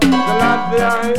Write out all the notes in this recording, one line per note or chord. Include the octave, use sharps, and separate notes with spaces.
C5 C#5 F#5 B5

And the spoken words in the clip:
The lad behind.